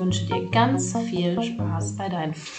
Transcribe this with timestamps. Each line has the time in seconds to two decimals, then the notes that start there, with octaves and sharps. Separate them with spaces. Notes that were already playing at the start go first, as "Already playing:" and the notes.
Already playing: C#5
0.10 G#2
0.31 F#3 A#4
0.53 A#2
0.74 F#3
0.95 A#3
1.16 F3
1.37 A#3
1.59 G#2
1.81 G#2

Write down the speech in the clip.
wünsche dir ganz viel Spaß bei deinen